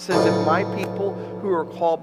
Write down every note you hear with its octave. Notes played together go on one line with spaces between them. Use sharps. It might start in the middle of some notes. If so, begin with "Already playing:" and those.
B1 A2 C#3 F3